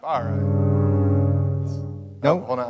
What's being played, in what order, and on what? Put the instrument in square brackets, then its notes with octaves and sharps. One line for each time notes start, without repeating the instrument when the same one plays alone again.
[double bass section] G2 C#3